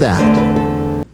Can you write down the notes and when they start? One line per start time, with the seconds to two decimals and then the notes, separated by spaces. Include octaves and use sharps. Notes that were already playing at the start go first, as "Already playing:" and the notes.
0.18 E2 D3 A3 C4 C5
0.37 B4
0.56 A4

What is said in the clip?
that.